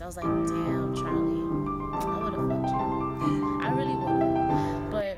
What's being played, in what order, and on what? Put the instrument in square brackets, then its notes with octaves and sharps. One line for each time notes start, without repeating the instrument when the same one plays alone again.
[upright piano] A1 A2 G3 D6
C2 C3 G3
D6
A1 A2 E3 G3 C6
D2 D3 G3
D6
C6
A1 A2 G3 A5
D6
D6
C2 C3 G3
E5
G5
C6
C2 C3 G3 A5
C6
D6
D2 D3 G3 D6
C6
D2 C3 E3 G3 A5
A5
A5
E2 C3 E3 G3 G5
E5
G5
G1 G2 G3 A5